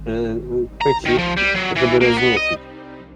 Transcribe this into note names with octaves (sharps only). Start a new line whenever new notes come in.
A#5
D#3
F3
G3
F#3
E3
A#3
B3
D#5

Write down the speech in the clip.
yy, chwyci, żeby rozniecić.